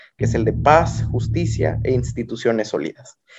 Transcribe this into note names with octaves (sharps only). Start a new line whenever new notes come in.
D1 A1 D#2 A#2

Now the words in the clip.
que es el de paz, justicia e instituciones sólidas.